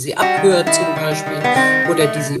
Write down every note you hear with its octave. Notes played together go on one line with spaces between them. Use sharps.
G3 F#4
D#3
G3
D#3 E4
G3
D#3
G3
D#3
G3 B3
D#3 C4
G3
D#3
A3
B2